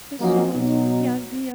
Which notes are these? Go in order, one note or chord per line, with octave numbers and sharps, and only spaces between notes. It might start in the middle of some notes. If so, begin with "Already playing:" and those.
F3 F#3 A#3 C#4 D#4 F#4
B2 F#3 D#4